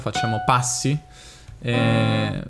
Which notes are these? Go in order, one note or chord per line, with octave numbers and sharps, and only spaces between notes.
F#5
D#3 C4 C#4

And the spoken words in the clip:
facciamo passi. Eh,